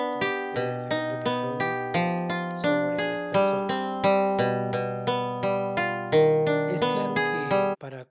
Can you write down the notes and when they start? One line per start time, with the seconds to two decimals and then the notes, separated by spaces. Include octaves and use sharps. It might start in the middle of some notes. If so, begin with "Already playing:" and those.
Already playing: B3 D4
0.21 G4
0.56 B2
0.91 D#4
1.25 B3
1.60 G4
1.94 F3
2.29 F4
2.64 D4
2.98 G#4
3.34 G3
3.69 C4
4.04 G3
4.39 B2
4.73 B2
5.07 B3
5.43 G3
5.77 F4
6.12 D#3
6.47 D4
6.82 B3
7.16 G#4
7.51 G3